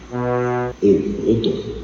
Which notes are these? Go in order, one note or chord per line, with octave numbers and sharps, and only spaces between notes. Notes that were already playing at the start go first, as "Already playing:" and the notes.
B2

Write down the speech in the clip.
Eu, eu estou,